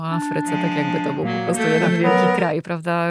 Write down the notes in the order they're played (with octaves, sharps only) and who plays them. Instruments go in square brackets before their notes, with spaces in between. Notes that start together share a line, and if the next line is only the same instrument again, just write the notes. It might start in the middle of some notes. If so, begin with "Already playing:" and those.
[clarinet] D4
[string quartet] F3 G#3
[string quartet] A#2 F#3 [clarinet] A#3
[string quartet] A3 A4 G6
[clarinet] F#3 [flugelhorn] B3 [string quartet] A#4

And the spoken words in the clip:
o Afryce, tak jakby to był po prostu jeden tak. wielki kraj, prawda?